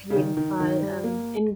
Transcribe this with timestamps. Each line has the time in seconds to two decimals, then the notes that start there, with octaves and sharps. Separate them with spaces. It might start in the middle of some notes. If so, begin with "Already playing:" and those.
0.10 C#3
0.16 D#3
0.37 D#3
0.60 D#3
0.82 G3
1.03 A#3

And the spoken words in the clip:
jeden Fall ähm, in